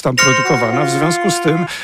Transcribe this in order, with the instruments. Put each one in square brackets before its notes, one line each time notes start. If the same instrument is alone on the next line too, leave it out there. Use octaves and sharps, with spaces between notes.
[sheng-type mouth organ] C5 [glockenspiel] F6 A#6 C#7 F7
[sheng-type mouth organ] F#4
F4